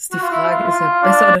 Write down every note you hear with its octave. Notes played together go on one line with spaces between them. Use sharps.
F#4
F4
E4
F4
F4
D4